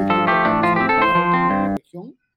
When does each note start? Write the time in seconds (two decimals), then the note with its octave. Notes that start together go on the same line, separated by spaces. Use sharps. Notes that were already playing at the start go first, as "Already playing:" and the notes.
Already playing: G2
0.10 F3 A4
0.27 A3 G4
0.45 A2 D4
0.63 F3 F4
0.76 C4 G4
0.89 A4
0.98 A2 C5
1.15 F3
1.34 C4
1.50 G2